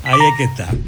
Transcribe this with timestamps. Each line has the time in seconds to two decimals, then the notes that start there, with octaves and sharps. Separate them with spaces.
0.06 B6
0.13 D6
0.20 A#5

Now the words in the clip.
Ahí es que está.